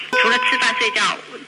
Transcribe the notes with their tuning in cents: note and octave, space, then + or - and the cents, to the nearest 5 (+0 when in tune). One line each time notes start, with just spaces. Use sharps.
B4 +35